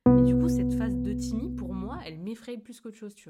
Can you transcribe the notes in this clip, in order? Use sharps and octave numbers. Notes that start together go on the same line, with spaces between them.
C2 B3